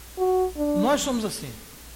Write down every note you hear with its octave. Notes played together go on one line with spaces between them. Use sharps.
F#4
D4